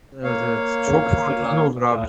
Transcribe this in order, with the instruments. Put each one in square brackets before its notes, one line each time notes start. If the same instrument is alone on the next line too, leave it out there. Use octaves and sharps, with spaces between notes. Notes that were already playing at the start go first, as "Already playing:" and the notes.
[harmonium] A#3 C#5 F5